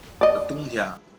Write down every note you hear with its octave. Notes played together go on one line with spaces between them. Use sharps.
D5 D#5